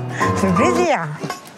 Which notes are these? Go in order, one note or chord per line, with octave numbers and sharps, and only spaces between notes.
F#2 C6
D6
B3 C6